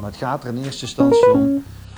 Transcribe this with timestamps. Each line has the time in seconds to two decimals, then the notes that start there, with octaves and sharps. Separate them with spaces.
1.00 C#4
1.12 A#4
1.23 B4
1.34 C#4